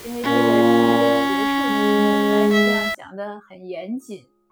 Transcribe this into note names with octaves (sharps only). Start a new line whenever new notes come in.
A#2 C#4
G#3
E5